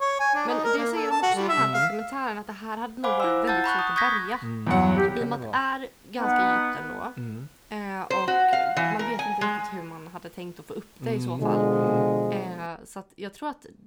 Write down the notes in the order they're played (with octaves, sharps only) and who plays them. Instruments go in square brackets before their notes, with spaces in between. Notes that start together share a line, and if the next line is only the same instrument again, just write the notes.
[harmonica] C#5
G#5
D4
D#4
A#4
A#3
A4
A5
F#4
G3
E5
F5
[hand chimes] C5 F5 F#5 G#5 B5 D6
E4 E6
F#5 A5 G6 A6
A#5 B5 C#6 F#6
D#6
C#6 D#6 G6 G#6 A#6 B6
[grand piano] E2 G2 F#5 [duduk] F#3
[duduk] G4
[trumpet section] B3 D#4 F#5
[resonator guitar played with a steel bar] C5
F#4
F5
E3
A#4
G#5
G#3
[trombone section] B2 D3 F3 G#3